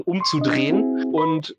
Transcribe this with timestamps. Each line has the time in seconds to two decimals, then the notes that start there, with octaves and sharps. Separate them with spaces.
0.21 C6 C#6
0.39 D4 D#5
0.69 C4 E4 F#4 G#4
1.18 B4 B5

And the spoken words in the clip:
umzudrehen und